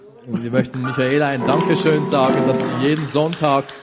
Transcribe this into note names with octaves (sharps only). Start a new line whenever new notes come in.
D6 F6 F#6
E2 F#3 G3 A3 B5
C3 E3 G3 E5
B1 E2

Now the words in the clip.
Und wir möchten Michaela ein Dankeschön sagen, dass sie jeden Sonntag